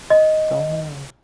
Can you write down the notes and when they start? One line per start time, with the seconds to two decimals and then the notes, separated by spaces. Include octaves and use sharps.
0.10 D#5